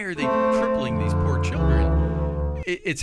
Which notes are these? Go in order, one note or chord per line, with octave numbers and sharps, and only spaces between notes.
A3 C4
F2 D3
C#2 E3
D2